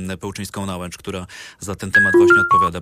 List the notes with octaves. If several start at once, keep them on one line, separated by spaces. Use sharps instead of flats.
G#6
F4
F6
C#6